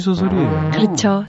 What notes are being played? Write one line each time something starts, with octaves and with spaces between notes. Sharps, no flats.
G2
C3
F2
C#3
D#3